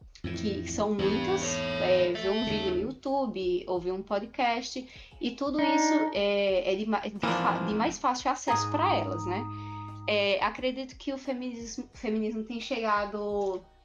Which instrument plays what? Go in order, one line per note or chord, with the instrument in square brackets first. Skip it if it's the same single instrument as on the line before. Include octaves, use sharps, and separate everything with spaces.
[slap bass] F2 A2 E3
[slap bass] E2 G#2 [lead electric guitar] D4 G4
[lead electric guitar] A4 C#5
A4 E5
[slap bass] D#2 C#3
[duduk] D4 [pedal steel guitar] D#4
[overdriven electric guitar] F2 G#2 [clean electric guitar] E3 F3 [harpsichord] A#3 D4
[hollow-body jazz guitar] G#2 G#4 [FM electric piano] A#5 D#6